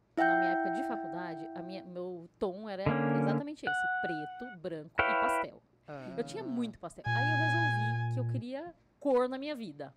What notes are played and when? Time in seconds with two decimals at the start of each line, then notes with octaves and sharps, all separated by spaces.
0.18 E4 E5 F#5 G5 G6
2.86 D3 A#3 C#4
3.67 F#5
4.99 E4 B4 C#5 F5 G5
7.06 A#2 G#5